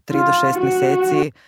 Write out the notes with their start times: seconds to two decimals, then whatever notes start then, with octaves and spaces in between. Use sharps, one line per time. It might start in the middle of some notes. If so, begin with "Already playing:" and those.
0.11 F4
0.58 F#4